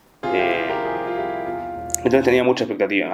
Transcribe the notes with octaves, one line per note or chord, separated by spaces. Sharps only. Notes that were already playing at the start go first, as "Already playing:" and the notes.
C3 F4 G#4
E4 G4
C2 F4 G#4
G4 A#4
F3 G#4
G4
F4
C2 E4 G4
E2 F4
E1
E3 F4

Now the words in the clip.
Eh, entonces tenía mucha expectativa.